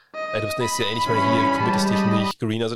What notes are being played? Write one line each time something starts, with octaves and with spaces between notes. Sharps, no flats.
D#5
B5
G2 E3 C#4
G3 G#3 G4 A5
D#5 B5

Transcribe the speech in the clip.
ey, du bist nächstes Jahr eh nicht mehr hier, du committest dich nicht, Green, also